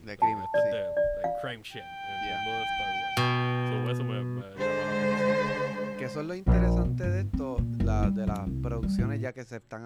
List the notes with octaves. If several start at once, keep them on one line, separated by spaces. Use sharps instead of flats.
A5
D5
D5
F5
G5
B2
D3 G#3 C5
A#1
B2
G1
C4
A#2
F#1
G3
F#2
C2
G3
A2